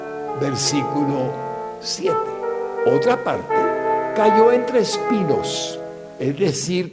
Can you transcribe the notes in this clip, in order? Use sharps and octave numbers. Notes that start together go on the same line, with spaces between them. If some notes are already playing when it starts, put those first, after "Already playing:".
Already playing: D3 F#3 A3
G#4
A#2 F3 A3
B2 G3 A4
A#4
A#4
C3 E3 G#3 A4
A4
A4
C#3 E3 G#3 G#4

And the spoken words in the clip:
Versículo 7. Otra parte cayó entre espinos, es decir,